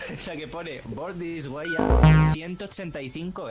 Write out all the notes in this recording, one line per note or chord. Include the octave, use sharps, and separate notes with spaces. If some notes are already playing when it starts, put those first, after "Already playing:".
F#6
G#1
B1
D#3